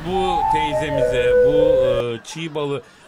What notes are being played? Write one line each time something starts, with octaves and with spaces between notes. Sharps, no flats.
G5
G#5
A5
D#5
B4
C5
C#5